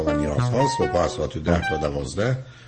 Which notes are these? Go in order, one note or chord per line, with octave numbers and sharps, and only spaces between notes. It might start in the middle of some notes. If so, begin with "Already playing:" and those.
D4
B2
A#5
F#4
F2
G5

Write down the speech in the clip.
و نیاز ها صبح از ساعت ده تا دوازده